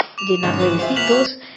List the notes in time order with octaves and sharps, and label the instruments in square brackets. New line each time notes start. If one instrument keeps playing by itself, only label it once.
[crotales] D6 F7
[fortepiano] G#2 D#3 [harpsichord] C#4
[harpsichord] F3 B4 D#5
[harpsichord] F4 G#4 [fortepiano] C5 E5
[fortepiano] A#3 [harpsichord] F#5 [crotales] B6 F7 F#7
[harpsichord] F#4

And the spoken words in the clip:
llenar de besitos,